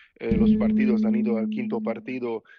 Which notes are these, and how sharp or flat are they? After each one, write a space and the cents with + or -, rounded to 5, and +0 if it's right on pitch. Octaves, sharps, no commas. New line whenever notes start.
A3 -35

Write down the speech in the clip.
eh, los partidos han ido al quinto partido